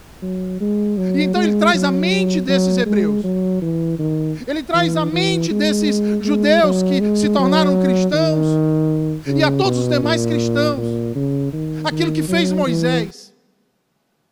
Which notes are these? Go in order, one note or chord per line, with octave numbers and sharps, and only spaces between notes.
F#3
G#3
F#3
G#3
F#3
F#3
G#3
F#3
E3
D#3
E3
E3
G#3
G#3
F#3
G#3
F#3
D#3
C#3
B2
A#2
A#2
C#3
D#3
D#3
F#3
E3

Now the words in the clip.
E então ele traz a mente desses hebreus. Ele traz a mente desses judeus que se tornaram cristãos e a todos os demais cristãos aquilo que fez Moisés.